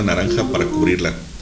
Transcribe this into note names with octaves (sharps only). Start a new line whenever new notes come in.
F4
C4
G4
F4
D#4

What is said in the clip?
naranja para cubrirla.